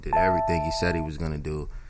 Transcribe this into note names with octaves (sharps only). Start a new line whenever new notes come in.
E5 A5